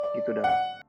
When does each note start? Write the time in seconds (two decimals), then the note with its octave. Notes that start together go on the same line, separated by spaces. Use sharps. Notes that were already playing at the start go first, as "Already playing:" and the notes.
Already playing: D5
0.44 F#5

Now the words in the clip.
gitu Dav.